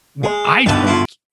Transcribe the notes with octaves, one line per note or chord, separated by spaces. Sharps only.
G#3
G2 B2 D3 D#3 B4 A5
E4 F4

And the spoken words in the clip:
What I think